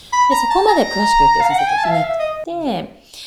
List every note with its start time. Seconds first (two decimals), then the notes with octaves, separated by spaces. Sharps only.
0.13 B5
0.31 A#5
0.50 A5
0.68 A#5
1.41 F5
1.50 F#5
1.59 G5
1.68 G#5
1.78 A5
1.85 E5
1.91 F5
2.04 E5
2.19 D#5